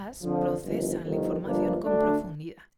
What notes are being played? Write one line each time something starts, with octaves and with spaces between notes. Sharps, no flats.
F2 D3 F3
G1 F2 D#3
G1 F2 D#3
G1 G2 F3 A#3 D4
D2 D3 A3 D4